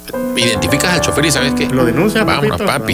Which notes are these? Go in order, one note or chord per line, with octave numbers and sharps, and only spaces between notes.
B3 C5
C5
D2
D5
D2 D5
B3
E3
E3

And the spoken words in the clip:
Identificas al chofer y sabes que. ¿Lo denuncia, Vámonos, papi.